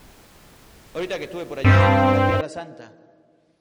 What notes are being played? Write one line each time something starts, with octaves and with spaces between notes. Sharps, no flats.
G2 C4